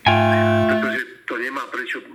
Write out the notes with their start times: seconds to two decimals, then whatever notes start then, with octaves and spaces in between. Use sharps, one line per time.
0.07 G#2 A3 F4 G5 G#5